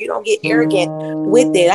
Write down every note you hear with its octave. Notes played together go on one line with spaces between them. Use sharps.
D#3